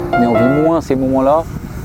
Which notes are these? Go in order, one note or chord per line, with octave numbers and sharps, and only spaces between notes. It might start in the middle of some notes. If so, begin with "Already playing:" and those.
Already playing: A#1 F3
F3 F5
A#1 E5